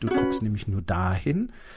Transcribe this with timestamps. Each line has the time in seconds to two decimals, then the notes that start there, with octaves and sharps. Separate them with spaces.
0.07 E4
0.11 F#4
0.14 C#4
0.18 B4